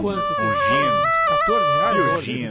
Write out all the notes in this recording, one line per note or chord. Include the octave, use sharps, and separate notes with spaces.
D5
C#5
D5
C#5
D5
E5
D5
E5
D5
C#5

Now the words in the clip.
quanto? um Que- gin. Uns 14 reais? E o 12, gin?